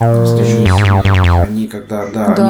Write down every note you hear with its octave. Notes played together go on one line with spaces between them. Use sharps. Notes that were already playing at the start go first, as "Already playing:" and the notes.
Already playing: A#2
F#2
G#2
G2
G2
F#2
F2